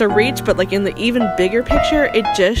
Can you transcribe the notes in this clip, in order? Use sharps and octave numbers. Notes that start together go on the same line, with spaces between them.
A#2 G3 F#5 G#5
E5 F#5
E5
D#5 F5
G#5